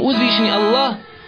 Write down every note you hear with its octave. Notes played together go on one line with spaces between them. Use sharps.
G#3 E4 E5 D#6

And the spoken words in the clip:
uzvišeni Allah